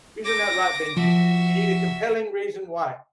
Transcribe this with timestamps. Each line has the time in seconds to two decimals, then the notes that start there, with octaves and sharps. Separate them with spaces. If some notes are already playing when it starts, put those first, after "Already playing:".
0.25 D6 A#6
0.97 F3 F#4 E5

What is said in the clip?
isn't that right benji you need a compelling reason why